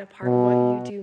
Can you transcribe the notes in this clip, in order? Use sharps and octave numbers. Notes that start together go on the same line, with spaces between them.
B2